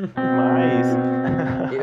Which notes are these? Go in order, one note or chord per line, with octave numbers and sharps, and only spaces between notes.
B2 C4